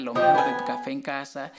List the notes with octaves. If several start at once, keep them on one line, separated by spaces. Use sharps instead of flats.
F3 G4 D#5 G5
B3 G#5